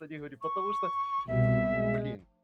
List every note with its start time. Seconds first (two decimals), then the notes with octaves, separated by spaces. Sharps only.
0.41 C#6
1.27 C2 B2 G3 E5
1.72 G#3